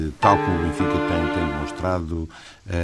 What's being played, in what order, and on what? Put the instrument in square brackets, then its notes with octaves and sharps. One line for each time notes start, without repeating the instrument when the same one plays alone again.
[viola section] D3 G#4 [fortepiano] G5 A5
[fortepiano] D3 [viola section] D4 F4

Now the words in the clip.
tal como o Benfica tem, tem demonstrado,